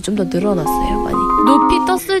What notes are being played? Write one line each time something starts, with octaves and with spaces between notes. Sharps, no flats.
C4
F4 G#4
C4 G#5 C6
F4 G#4
C4 C6 D#6
C6 D#6
D#4 G#4
A#5 D6
C4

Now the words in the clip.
좀더 늘어났어요, 많이. 높이 떴을